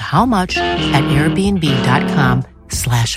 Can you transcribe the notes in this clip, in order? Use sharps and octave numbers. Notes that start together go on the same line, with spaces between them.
F4 A4
D#3 G3
F#3 A3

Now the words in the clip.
how much at airbnb.com/slash